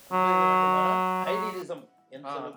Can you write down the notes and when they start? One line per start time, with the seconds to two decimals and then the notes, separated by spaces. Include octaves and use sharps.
0.12 F#3
1.25 F#3